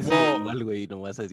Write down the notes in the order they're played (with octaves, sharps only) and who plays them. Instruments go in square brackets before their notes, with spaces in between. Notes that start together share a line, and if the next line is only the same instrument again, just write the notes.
[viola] D#4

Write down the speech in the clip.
algo y nomás así.